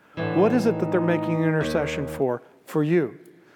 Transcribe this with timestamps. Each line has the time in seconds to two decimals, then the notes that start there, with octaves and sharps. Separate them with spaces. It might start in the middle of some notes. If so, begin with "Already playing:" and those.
0.17 A2 D3 E3
0.60 D#4
1.61 D#2